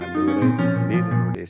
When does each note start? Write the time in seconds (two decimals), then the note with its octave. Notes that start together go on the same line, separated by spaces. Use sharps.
0.01 F4
0.15 D#4
0.28 C#4
0.42 A#2 C4
0.59 F3 C#4
0.76 A#2
0.94 F3
1.11 A#2